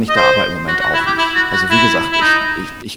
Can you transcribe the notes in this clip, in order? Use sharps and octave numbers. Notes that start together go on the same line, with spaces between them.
D#5
C5
F#4
F#4
E4
G4
E4
F#4
F#4
E4
E4
D#4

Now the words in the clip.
ich da aber im Moment auch nicht. Also wie gesagt, ich, ich, ich